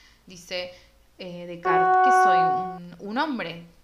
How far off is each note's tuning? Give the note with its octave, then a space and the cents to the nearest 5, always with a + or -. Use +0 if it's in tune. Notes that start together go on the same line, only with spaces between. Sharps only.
F#4 +5